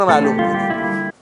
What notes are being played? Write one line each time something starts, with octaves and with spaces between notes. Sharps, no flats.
E3 A3 C4 A4
G4
D3 G3 A#3 F4
G4
D3 G3 A#3 E4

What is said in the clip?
رو معلوم کنید.